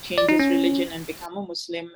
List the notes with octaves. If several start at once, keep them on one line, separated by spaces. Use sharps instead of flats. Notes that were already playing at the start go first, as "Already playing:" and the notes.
D5
D#4
C#4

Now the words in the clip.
changed his religion and become a Muslim.